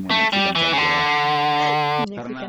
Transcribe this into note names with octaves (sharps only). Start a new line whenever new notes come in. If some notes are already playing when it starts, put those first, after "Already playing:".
A3
G3
E3
C#3
D3